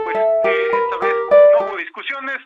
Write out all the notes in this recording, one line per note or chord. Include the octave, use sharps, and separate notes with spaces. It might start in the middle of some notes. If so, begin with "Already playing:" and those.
Already playing: A4
E5
G4 A#4
B4
G4 A#4
B4 D5
G4